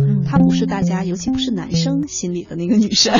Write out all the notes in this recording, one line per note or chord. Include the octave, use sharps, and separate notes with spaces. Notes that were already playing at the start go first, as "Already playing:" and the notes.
Already playing: C#3
F3 C4
F3
C4
E3